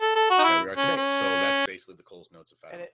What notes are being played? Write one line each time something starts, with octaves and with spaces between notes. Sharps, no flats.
A4
A4
F#4
D#4
E4
C#4
C#4